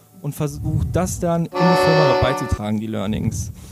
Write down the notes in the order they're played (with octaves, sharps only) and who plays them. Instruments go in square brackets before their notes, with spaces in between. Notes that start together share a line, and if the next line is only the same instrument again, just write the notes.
[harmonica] F#3 D4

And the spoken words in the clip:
und versucht das dann in die Firma beizutragen, die Learnings.